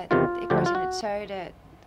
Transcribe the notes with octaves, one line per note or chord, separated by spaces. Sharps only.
E2 C3 D#3 F4
D2 D3 F3 G4
F#4
F4
F#4